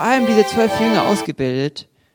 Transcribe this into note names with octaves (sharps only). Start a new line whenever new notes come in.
G4 C5 G5
E4 A4 D5 G5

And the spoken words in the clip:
allem diese zwölf Jünger ausgebildet,